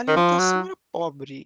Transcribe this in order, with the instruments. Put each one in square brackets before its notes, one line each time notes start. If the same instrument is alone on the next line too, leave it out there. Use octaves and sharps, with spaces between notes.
[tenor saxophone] D#3
F3
F#3